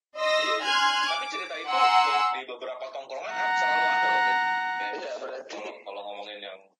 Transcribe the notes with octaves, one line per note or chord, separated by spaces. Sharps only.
D#5 C6 E6 A#6
G#5 C6 F6 F#6 G#6
D6
F#5 G#5 A#5 C6 E6
F#5 A#5